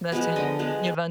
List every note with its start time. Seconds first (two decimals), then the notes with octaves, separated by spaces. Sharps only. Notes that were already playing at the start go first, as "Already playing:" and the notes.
0.12 F3 G#3 B3
0.36 D3 D#5
0.59 F3 G#3 B3